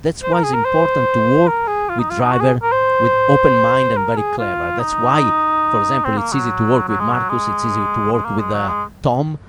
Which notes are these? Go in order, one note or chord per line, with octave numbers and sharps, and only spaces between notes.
C5
A#4
G#4
A#4
C5
A#4
G#4
F4
D#4
F4
D#4
F#4
G#4
A#4
C5
A#4
G#4
F4
D#4
C4
A#3
F#3
F#3
G#3
F#3
G#3
G#3
A#3
G#3
F#3
G#3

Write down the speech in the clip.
That's why it's important to work with driver with open mind and very clever. That's why, for example, it's easy to work with Marcus. It's easy to work with uh, Tom.